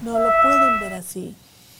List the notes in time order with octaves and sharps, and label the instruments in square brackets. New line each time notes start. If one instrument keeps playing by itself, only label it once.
[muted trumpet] E5